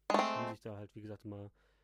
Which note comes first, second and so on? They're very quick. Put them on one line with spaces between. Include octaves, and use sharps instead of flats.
G#3 A3 C4